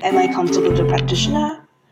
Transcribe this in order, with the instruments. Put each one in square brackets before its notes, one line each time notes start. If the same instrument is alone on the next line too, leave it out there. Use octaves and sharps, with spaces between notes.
[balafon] C4 C#4 G4 [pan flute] F#5
[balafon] C#4 G4 [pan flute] A4
[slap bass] F1 C3 B3
[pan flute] A3